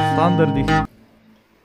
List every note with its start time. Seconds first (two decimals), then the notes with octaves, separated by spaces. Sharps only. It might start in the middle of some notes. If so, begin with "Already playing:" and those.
Already playing: A2 D#3
0.11 C#4
0.34 G#3
0.56 A1
0.68 D#3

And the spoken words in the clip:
standardih.